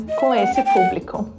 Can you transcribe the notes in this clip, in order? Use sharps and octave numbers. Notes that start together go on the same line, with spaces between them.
D#5
E5
F5
F#5
G5
G5
F#5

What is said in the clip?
com esse público.